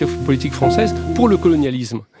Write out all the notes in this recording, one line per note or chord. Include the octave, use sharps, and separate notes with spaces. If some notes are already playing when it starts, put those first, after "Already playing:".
Already playing: E2 F4
C3
E2 F4 F5
E3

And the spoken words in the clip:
politique française pour le colonialisme.